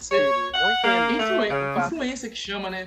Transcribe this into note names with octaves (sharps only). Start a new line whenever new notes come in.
C#5
F#5
A#3
A3
C#3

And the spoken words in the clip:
Querer. Não entendo. Influen- Não influência que chama, né?